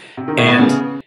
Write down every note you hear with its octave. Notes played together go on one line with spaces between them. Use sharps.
C3
D#3
A2
B3
C#3